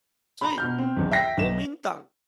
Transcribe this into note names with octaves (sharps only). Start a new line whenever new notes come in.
A#5 B5
B2 F6 G6
C4
B1 E2
E5 G5 A#6 B6
B1 E7